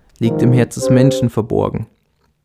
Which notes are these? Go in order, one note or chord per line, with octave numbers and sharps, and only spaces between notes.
G#2 D#3 F3 A#4
C#4 G4 C5